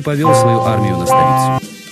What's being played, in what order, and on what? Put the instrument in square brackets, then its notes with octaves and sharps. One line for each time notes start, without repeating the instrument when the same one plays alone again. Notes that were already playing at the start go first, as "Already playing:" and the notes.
[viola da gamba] A#2 [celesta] C5 G5 C6
[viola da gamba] A#2
[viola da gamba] C3 [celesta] C5 G5 C6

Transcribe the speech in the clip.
повел свою армию на столицу.